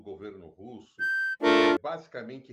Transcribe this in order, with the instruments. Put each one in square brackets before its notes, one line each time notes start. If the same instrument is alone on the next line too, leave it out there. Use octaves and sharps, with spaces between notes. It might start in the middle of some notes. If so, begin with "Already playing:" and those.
[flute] G6
[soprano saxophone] A3 [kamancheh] D4 [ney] F4 [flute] A#4